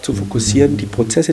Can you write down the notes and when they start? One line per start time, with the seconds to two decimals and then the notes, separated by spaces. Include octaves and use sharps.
0.13 G2
0.36 A2
0.47 G#2
0.58 G2
0.67 G#2
0.98 A2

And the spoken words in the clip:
zu fokussieren, die Prozesse,